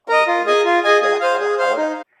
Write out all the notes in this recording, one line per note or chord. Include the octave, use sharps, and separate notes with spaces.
A#4 D#5
F4
G#4 D#5 G#5
F4
G#4 D#5 G#5
G#4
C5 F5
G#4
C5 F5
D#4